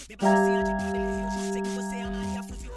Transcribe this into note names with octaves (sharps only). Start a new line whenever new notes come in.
G3 G4 E5 F5 A#5 G#6